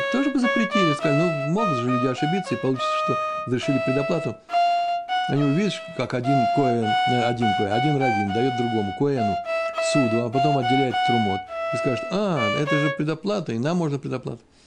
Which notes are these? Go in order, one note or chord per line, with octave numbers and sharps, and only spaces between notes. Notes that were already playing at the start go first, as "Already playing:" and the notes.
Already playing: C#5
C#5
D5
E5
D#5
D#5
F#5
C#5
D#5
E5
F5
F#5
E5
F5
F#5
F#5
F#5
G5
F#5
F5
E5
E5
F5
F#5
F#5
E5
D5
C#5